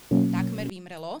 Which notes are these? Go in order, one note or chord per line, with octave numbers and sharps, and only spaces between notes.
B2 F#3 A#3 C#4